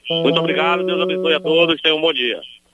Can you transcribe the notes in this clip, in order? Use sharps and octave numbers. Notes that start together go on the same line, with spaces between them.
E3
E3
F#3
E3